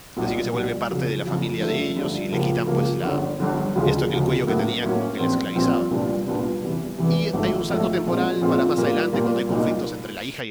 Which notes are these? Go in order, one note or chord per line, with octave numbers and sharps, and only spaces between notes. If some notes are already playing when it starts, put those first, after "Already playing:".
B1 A#2 G3
B1 A#2 G3
F2 C#3 F#3
F2 C#3 F#3
G2 D3 F3 A3
G2 D3 F3 A3
C#2 C#3 F3 A#3
C#2 C#3 F3 A#3
G1 G2 D3
G1 G2 D3
D2 C#3 F3 G#3
D2 C#3 F3 G#3
A2 F#3 A#3 C#4 F#4
A2 F#3 A#3 C#4 F#4
A#1 A#2 G3 C4
A#1 A#2 G3 C4
C2 A#2 G3 B3 D4
C2 A#2 G3 B3 D4
E2 C3 E3 G3 B3
E2 C3 E3 G3 B3
G#1 G#2 F3 A3
G#1 G#2 F3 A3
A#2 F3 G#3 C4 F4
A#2 F3 G#3 C4 F4
A#2 G3 A#3
A#2 G3 A#3
C2 A#2 F#3 A#3 D#4